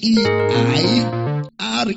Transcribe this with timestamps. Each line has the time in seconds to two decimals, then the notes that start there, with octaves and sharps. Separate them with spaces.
0.17 A#4
0.24 G#2 G#4
0.40 A#4
0.54 A#2 C4
0.69 D4
0.83 A#2 C5
0.98 A#2
1.12 A#2
1.27 D3